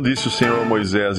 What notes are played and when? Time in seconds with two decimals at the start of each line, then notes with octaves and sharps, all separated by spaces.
0.16 A3
0.42 C3 A4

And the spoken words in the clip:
disse o Senhor a Moisés: